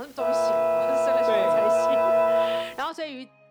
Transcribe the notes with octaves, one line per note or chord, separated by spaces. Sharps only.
A#2 B4 E5